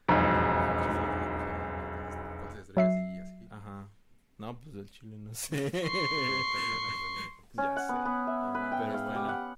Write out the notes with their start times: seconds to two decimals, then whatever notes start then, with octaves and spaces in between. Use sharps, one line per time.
0.08 E1 B1 F2
2.77 F#3 E5 C7
5.85 C6 C#6
7.58 C#4
7.76 F#5
7.89 B3
8.05 B3
8.27 E5
8.55 B4
8.72 G5
8.94 F5
9.15 G4
9.28 F#5